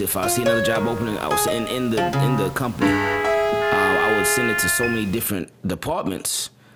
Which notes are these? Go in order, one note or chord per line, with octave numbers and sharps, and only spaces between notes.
F4
C#5
D#3
G#4
D#5
F3
C#3
G2 E4 G#4
E5
F4
D#7